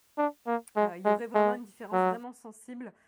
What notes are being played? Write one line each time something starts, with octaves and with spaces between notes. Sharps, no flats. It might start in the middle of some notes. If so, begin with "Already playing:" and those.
D4
A#3
G#3
G#3
G#3
F#3